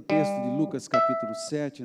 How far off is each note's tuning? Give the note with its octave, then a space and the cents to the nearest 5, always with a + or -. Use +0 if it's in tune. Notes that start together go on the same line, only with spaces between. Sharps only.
G3 +25
E5 +0